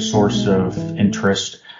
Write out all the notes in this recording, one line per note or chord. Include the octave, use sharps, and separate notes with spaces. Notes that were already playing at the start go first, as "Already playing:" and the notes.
Already playing: A3
B1
G#3
G#2
E3
A3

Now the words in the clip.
source of interest